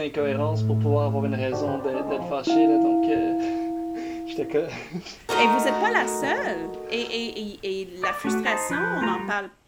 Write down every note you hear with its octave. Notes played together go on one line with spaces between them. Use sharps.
A2
G#2 D3 D4 F#4 G4
G4 B4 C5 G5
D5 A5
C#4 D4 A4 D5 D#5
G#3 C4 E4 F4
F3
E4 F5
A3 D#4 F#4 A#4
D5 D6
A3 F#4
D#4 C5 A5
F3 B4 G6
A3 F4 A#5
G3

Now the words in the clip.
incohérences pour pouvoir avoir une raison d'être fâché, là, donc euh, j'étais Et vous n'êtes pas la seule. Et, et, et, la frustration, on en parle